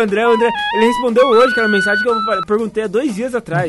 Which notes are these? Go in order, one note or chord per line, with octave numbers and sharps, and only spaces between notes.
B5
A#5
G#5
A#5
B5
C#6
E6
F#6
E6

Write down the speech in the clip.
André, o André, ele respondeu hoje aquela mensagem que eu perguntei há dois dias atrás.